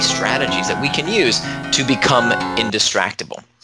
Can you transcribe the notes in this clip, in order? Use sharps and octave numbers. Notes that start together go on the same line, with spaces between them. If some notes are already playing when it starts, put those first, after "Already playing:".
Already playing: C3 E3 A3 G#4
C4 E5
F#3
F#2
C#3
E2
F#3
E2
C#3
C#3 D#5
C#4
C5
C#3
F#4
F#3
C5
F#2 A4